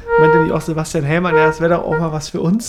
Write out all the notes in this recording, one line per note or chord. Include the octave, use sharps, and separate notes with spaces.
A#4
A#4
A#4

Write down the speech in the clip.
meinte mich auch Sebastian Hellmann, ja, das wäre doch auch mal was für uns.